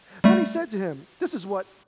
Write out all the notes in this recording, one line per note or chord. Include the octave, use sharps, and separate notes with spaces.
G3 A3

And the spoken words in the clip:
then he said to him, This is what